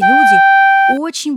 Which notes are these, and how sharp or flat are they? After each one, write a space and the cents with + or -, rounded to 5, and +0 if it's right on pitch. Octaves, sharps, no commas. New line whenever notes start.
G5 -5